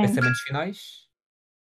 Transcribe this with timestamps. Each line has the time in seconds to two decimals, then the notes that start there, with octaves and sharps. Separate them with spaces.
0.21 F6 G#6 D7 E7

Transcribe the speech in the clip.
pensamentos finais?